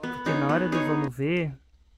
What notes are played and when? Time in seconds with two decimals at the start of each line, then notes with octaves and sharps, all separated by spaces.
0.03 B3
0.26 D#4 G#4 C#5
0.49 B3
0.72 D#4 G#4 C#5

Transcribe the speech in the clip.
Porque na hora do vamos ver,